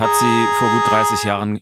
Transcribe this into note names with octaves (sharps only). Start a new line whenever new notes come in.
G#4 A#5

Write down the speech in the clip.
hat sie vor gut 30 Jahren